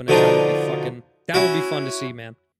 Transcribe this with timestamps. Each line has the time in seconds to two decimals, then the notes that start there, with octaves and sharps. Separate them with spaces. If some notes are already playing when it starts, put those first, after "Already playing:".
0.08 B2 D3 F3 D4 D#4
1.34 C#4 E4 F#4